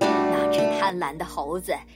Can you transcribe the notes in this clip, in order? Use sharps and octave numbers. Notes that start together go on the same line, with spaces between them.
G3 A3 D4 F#4
A3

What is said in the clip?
那只贪婪的猴子